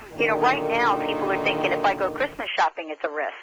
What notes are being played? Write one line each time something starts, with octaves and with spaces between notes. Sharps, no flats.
F#2 A#2 D3 D#3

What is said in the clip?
you know, right now people are thinking if I go Christmas shopping, it's a risk.